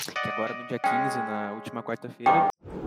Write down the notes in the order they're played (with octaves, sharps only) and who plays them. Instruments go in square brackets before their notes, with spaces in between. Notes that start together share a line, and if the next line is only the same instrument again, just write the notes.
[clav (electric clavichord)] D5 D#5 F#5
[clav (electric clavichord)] G#3 C#4 [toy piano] G5
[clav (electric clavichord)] E2 G2 D#3 [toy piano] G5 D6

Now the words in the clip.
que agora no dia 15, na última quarta-feira,